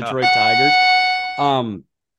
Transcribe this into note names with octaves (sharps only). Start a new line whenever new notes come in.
F#5